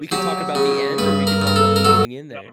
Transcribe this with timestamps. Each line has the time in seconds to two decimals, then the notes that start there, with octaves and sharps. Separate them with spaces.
0.11 F#3 G4
0.55 C#3
0.98 G2 B4
1.27 A#4
1.42 G2
1.47 A#4
1.56 A4
1.76 A#4
1.85 F#3 A4